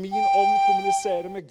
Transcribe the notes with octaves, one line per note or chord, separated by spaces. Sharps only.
G5